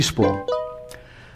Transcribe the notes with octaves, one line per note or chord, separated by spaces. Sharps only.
D4 B4 G5 C6
B4 D#5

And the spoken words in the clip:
Sproul.